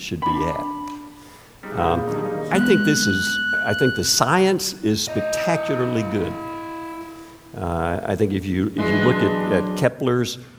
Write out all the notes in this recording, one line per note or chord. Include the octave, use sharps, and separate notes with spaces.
D4 B5
G3 G#3 D#4 G#4
A#2 F5 B5 G6
D#3 F#3 G3 D4 D#4
G3 A#3 D#5
G#3 B3 F#6
E4 D#5
E3 F#3 G#3 B3 D4